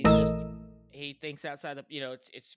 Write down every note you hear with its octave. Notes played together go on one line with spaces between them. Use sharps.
A#1 E3 A3 A#4 D#5 E6